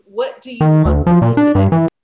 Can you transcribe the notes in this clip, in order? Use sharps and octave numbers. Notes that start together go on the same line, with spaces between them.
D#3
D2
F3
A#2
D4
G2
E3